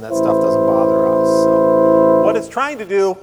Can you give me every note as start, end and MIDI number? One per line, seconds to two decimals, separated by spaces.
0.11 2.50 33
0.11 2.50 64
0.11 2.50 71
0.11 2.50 72